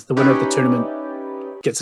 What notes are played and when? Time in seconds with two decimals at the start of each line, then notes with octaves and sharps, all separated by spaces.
0.17 C#4 D#4 E4 G4 B4 D5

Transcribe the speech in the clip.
the winner of the tournament gets